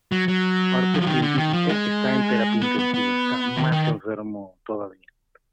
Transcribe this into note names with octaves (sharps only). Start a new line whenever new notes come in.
F#3
F#3
F3
D#3
D3
D#3
F3
G#3
B3
B3
B3
D#3
D#3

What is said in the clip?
parte científica, está en terapia intensiva, está más enfermo todavía.